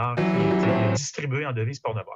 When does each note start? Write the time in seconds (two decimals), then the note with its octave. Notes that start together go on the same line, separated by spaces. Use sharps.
0.17 E3 F#3
0.34 G3
0.40 E3
0.51 F#3
0.63 A2
0.68 C4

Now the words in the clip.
qui a été distribué en devises.